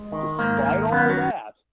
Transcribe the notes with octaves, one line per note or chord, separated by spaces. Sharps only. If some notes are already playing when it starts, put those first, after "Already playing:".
Already playing: G#3
D#3
G#2 A#3
D#3
F#2 B3
F#3